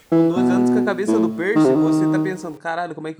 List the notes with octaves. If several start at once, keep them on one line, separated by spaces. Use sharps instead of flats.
E3
B2
A2
D#3
C3
D#3